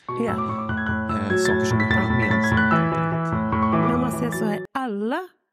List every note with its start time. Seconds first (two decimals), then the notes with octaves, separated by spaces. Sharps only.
0.09 B2 C#6
0.28 A2 E6
0.38 D6
0.48 A2 C#6
0.58 D6
0.69 A2 F#6
0.77 G#6
0.86 A2 F#6
1.09 A2 E6
1.30 F#3 G#6
1.45 A6
1.49 A2 G#6
1.71 A2
1.80 B6
1.90 A2 A6
2.10 A2
2.22 B6
2.30 A2 A6
2.44 G#6
2.52 A2
2.57 F#6
2.71 E3 E6
2.92 E3
3.12 E3
3.32 A2
3.52 A2 C#6
3.63 C#6
3.72 E3 D6
3.83 D6
3.93 A2
4.13 E3
4.32 F#3 A6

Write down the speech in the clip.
Ja. eh, saker som vi har Ja. gemensamt helt enkelt. Men om man säger så här, alla